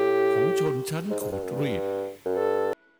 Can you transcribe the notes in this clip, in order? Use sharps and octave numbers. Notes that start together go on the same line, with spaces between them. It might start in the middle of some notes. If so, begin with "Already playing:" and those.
Already playing: A2 G4
G#2
G#2
G2
F#2
G2
F#2
G2 A4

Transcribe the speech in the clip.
ของชนชั้นขูดรีด